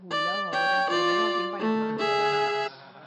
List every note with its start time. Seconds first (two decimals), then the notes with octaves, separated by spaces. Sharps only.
0.11 D5
0.52 C#5 G5
0.90 F4 D5
1.59 A3
1.99 G#4 E5